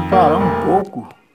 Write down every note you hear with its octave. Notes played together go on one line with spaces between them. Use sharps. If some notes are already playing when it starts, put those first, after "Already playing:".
Already playing: F2 D#3
A#3
F1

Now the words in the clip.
parar um pouco